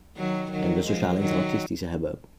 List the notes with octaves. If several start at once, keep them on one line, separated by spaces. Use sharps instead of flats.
D#3 F#3
D#3 F#3
F3 G#3
D#3 F#3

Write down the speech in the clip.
en de sociale interacties die ze hebben.